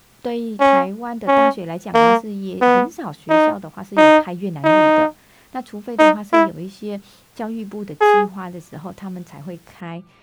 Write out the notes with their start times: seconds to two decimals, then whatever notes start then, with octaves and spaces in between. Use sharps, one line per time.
0.60 C#4
1.28 C#4
1.95 A#3
2.62 B3
3.29 D#4
3.97 D#4
4.64 D#4
5.99 D#4
6.33 E4
8.01 G#4